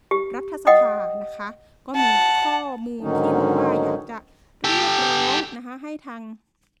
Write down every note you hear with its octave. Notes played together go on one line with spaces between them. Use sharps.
G4
D#5 F#5 G5 D#6
F#5 A5
G#2 D3 D#3 F#3 C#4 D#4
G4 A4